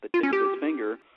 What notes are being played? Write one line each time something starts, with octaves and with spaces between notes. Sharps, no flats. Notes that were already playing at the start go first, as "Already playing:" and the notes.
F4
C#4
G4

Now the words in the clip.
the tip of his finger